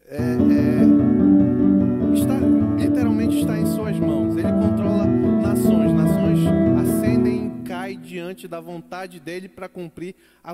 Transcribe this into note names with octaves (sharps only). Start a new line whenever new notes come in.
B2
A3 D4
B2
A3 D4
B2
G3 D4
B2
G3 D4
B2
A3 D4
B2
A3 D4
A2
A3 D4
A2
A3 D4
E3
A3 E4
E3
A3 E4
A2
G3 E4
A2
G3 E4
B2
A3 E4
B2
A3 E4
E3
G3 E4
E3
G3 E4
B2
A3 E4
B2